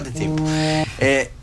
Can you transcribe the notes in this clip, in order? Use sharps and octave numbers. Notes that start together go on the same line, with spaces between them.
D#3